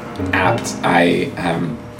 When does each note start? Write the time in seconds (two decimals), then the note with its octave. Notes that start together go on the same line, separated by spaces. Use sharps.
0.08 A#3
0.19 F#2 G#3 C4
0.32 F#2
0.36 F#3 A#3
0.45 A#2
0.54 G#3 C4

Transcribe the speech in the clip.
apt. I um,